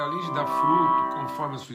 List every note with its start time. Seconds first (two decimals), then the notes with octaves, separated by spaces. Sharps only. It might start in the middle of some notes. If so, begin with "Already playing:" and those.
Already playing: C6 D6
0.17 G3 C4 E4
0.48 B5 C#6